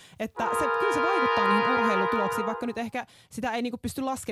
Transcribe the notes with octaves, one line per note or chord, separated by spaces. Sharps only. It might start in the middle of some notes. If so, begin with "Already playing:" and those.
F4 G#4 A#4 B4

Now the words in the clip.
että se, kyllä se vaikuttaa niihin urheilutuloksiin, vaikka nyt ehkä sitä ei niinku pysty laskemaan